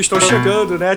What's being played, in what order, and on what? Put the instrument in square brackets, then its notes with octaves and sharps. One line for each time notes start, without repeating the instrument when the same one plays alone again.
[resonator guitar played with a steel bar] E3
F#3
B2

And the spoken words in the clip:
estão chegando, né?